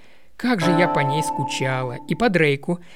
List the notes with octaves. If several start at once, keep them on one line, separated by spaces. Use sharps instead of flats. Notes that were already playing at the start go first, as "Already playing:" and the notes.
D3 C4 E4 A5